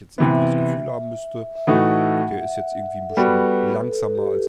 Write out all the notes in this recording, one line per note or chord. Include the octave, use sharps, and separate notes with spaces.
C3 E3 B3 E5
E5
A2 E3 A3 D#4 F#4 F#5
E5
A4
G3 B3 F#4 B4
A4
G4